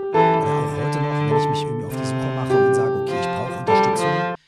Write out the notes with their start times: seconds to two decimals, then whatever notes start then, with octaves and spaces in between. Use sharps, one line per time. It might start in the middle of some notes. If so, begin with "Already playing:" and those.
Already playing: G4
0.13 E3 A4
0.43 D3
0.73 D3
1.31 A4
1.90 C3
2.50 G4
3.08 F3
3.67 G3 A4
3.97 F3